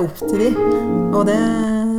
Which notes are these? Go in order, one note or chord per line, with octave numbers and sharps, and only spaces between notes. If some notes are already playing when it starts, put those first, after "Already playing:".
G#2 A#4
G#2
G#4
A#3
F3
G#2
G#2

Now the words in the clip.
opp til de. Og det,